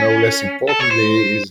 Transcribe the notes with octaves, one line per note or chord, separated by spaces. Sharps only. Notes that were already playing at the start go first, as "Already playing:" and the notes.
Already playing: C#4
A4
C#5
C5